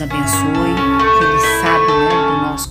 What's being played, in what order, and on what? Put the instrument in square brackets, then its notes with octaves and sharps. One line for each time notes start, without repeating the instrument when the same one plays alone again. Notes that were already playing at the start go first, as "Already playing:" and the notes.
Already playing: [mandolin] E5
C#4
C#4
A4
C#4
A3
A3
E4
A3
A4
C#4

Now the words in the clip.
abençoe, que Ele sabe né, do nosso